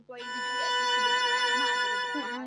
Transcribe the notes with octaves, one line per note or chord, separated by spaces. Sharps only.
B4 F#6 A6